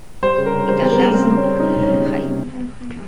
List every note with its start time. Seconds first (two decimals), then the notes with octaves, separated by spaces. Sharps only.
0.22 G3 C5
0.38 C#3
0.46 A#4
0.53 C#3
0.68 G3 C5
0.84 G3
0.92 A#4
0.99 C#3
1.14 C#3 C4
1.30 G3
1.37 C#4
1.45 G3
1.60 C#3 D#4
1.75 C#3
1.83 C#4
1.90 G3
2.06 G3 C#4
2.21 C3